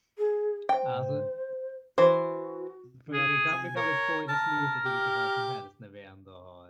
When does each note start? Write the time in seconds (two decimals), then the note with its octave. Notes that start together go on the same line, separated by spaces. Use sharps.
0.18 G#4
0.69 C5 G5
1.98 E3 F#4 C5
3.14 G#4
3.52 G#5
3.77 A#4 C#5
4.29 A#4 A5
4.86 G4